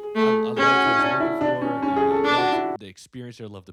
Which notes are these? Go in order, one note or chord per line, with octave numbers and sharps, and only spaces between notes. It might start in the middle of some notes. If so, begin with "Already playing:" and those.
Already playing: G#4
A3
C#4 G#4
F#4
E4
D4
E4
D4
C#4
C#4
G#4
A4
D4
F#4
E4